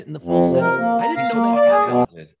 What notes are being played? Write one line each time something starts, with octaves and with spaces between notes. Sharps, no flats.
F2
C3
A#4
A#3
A#5
F5
A#3
D5
G#4
B2